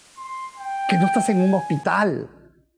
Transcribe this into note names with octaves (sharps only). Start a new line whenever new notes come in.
C6
G5
G#5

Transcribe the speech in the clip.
que no estás en un hospital.